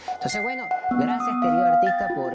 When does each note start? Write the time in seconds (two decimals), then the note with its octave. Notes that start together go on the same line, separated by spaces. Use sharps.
0.08 F#5
0.30 C7
0.71 F#5
0.91 B3
1.20 D#6
1.42 F5
1.70 G5
1.87 A6
2.10 F4